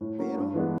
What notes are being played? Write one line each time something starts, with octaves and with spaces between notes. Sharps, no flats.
A2
F#3 A#3 C#4
G2
E3 G#3 B3 D4